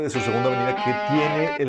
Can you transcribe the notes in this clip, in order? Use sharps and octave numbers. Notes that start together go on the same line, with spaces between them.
G3
G#3
F4
E4
D#4
D4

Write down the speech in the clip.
de su segunda venida que tiene el